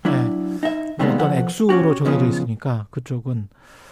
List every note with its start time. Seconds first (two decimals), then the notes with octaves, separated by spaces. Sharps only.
0.05 F#3 D4 E4
0.63 D#4 E5
0.99 C3 D#3 G3 G#3 A#3 B3
1.19 F3 A4 B4 C5 F#5
1.69 C#4 D4 F#4 G4
2.05 B1 C#3 F3 B3 B4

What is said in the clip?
예. 뭐 어떤 액수로 정해져 있으니까 그쪽은